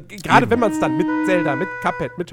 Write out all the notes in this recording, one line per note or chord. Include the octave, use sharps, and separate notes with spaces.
D#4
B4